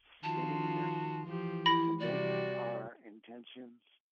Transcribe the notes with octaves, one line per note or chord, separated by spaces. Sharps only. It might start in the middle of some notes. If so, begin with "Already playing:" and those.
D#3 F3 F4 F#4 A5
E3 F3 G4
E4 B5 A#6
C3 G3 F#4 D5